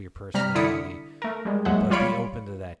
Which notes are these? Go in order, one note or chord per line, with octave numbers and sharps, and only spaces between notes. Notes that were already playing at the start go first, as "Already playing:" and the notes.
C3 G3 A#5 F6 B6
D3 E4 D5 D#6 B6 C#7
A3 A#4
G3 G#3
D#2 F#3 G#3 E5 F#5
G3 F4 C#5 B5 C#7 D7